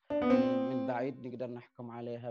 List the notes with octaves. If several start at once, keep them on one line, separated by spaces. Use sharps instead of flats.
D4
B3
C4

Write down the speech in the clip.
من من بعيد نقدر نحكم عليها